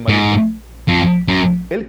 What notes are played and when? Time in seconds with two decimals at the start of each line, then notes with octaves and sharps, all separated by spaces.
0.08 G#2
0.88 F2
1.28 F#2